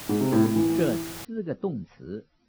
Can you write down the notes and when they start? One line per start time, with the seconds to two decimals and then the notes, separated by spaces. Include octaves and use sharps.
0.09 G#2
0.21 C3
0.32 A2
0.44 A2
0.56 E3